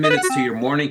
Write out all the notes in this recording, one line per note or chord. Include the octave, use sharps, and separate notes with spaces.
D#5
B4
F#5
F#4
C4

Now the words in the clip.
minutes to your morning